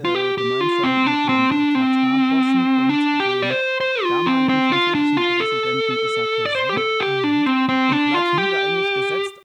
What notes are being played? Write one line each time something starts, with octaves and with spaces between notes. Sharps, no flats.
F4
G4
G4
F4
C4
D4
C4
D4
C4
D4
G4
D5
C5
C5
F4
C4
C4
F4
D4
F4
A4
D5
C5
G4
A4
G4
D4
C4
C4
D4
F4
G4